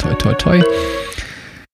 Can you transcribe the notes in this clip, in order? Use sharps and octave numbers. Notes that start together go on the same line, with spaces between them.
D4 F#4 C#5
E4 A#4 C5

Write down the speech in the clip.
Toi, toi, toi.